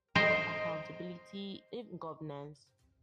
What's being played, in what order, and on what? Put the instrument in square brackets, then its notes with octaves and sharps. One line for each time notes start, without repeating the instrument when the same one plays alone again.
[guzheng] C5 D#5 G5 A#5 C6